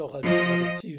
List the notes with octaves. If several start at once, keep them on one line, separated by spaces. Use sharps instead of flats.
F3 D#5